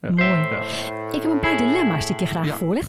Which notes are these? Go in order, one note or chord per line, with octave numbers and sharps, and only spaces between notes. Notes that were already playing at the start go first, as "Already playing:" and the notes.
A2 C5 E5
E4 G#4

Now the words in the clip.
Ja. Mooi. Ja. Ik heb een paar dilemma's die ik je graag Ja. voorleg.